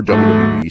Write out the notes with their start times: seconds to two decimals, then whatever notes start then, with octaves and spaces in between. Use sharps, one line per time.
0.08 G#2
0.12 A3
0.16 F#3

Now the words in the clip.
WWE,